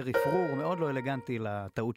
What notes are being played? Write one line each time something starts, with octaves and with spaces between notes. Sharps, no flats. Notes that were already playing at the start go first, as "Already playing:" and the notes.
A#4 C5 C#5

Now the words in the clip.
רפרור מאוד לא אלגנטי לטעות